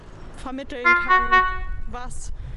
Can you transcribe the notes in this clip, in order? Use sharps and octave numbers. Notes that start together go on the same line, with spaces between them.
F4
F#4
F#4